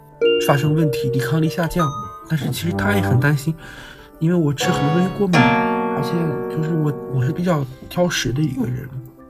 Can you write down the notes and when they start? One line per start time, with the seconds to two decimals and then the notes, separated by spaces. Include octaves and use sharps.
0.21 D4 F4 A#4 F7
0.82 D5
1.79 D#6
2.53 G2
4.60 G#2 C#3 C#4 B4 C#5 F#5
5.33 B2 F#3 A#3 A5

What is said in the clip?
发生问题，抵抗力下降。但是其实他也很担心，因为我吃很多东西过敏，而且就是我我是比较挑食的一个人，